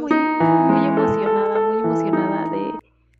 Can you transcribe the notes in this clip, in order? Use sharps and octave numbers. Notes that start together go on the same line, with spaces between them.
D#4
E3
G#3
A4
A4
A4
E3
D#4